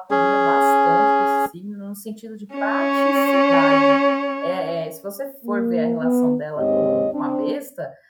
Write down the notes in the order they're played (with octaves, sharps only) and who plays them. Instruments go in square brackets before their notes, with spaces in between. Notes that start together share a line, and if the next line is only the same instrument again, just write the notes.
[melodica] C#4 G#4
[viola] C#4 C#5
[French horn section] A#3
B3
D#2 G#2 C4 G4 C#5 D#5
C4 D4